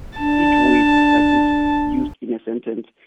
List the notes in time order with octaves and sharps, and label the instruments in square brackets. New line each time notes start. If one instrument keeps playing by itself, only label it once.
[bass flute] D4 [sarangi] A5